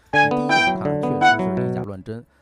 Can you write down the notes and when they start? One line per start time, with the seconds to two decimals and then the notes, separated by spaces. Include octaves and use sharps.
0.14 D3 G#5
0.31 B3
0.49 E4 G5
0.67 F#3
0.85 D3
1.03 B3
1.21 E4 F#5
1.39 F#3
1.57 B2